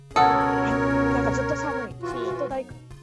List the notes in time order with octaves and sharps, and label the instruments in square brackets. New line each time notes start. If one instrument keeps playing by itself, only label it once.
[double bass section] C#2 B2 C#4 [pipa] A4 [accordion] A#4 C#5 [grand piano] F#5 D#6
[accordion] E3 F4 F#4